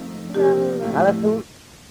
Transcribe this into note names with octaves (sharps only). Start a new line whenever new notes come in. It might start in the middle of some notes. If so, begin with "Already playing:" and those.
Already playing: F3 A3 C4 D#4
C3 F3 A#3 D4 G4
A2 F3 A3 C4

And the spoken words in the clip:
Well, uh, Allison,